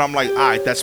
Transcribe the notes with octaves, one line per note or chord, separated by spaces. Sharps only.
G4
C#5
C5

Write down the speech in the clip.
I'm like, all right, that's